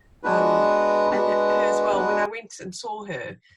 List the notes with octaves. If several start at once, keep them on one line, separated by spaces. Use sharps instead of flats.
G#3 B3 D4 F#4 B4
G#3 B3 D4 F#4 B4
G#3 B3 D4 F#4 B4